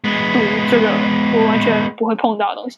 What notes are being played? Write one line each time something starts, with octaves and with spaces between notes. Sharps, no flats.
G#3 B3